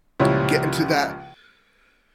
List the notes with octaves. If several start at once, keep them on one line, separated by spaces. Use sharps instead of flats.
C#2 A#2 F3 G3 E4 C#5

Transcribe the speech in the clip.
getting to that